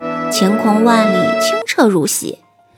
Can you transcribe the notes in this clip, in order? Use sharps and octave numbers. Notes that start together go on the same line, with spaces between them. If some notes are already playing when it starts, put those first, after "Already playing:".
Already playing: E3 B3 D4 E5
D3 F#3 A#3
E5